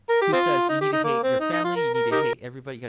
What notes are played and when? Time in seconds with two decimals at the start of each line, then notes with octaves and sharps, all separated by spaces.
0.09 A#4
0.21 G4
0.33 C4 F4
0.69 D#4
0.81 G4
0.92 D#4
1.04 A#3
1.23 C4
1.40 D#4
1.52 D#4
1.64 F4
1.76 A#4
1.94 A#4
2.12 D#4 G4 A#4